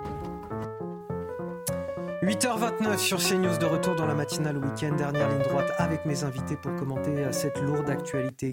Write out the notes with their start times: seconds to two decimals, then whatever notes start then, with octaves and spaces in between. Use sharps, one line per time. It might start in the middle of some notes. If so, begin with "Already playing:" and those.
Already playing: G#4
0.21 F3
0.50 A2 A4
0.80 F3 G#4
1.10 F2 A4
1.29 B4
1.39 F3
1.48 B4
1.68 F2 C#5
1.88 C#5
1.97 F3
2.08 D5
2.27 G#2 C#5
2.56 F3
2.66 A4
2.86 G#2 F#4
3.14 F3
3.25 F#4
3.44 A2 D5
3.60 D5
3.64 C#5
3.73 F3
3.83 B4
4.03 A2
4.32 F3
4.62 A2
4.91 F3
5.14 D5
5.20 A2 C#5
5.40 C#5
5.50 F3
5.59 D5
5.79 F2
6.08 F3
6.38 F2
6.67 F3
6.96 F#2 C#5
7.16 D5
7.25 D3 F3
7.35 C#5
7.55 F#2 B4
7.74 A4
7.84 D3 F3
7.93 B4
8.14 D5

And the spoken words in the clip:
8h29 sur CNews de retour dans la matinale week-end. Dernière ligne droite avec mes invités pour commenter cette lourde actualité.